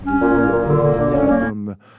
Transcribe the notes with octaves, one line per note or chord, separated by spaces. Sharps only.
C#4
A#2
A#2
A#2
D3
A#3
D3
C#4
A#3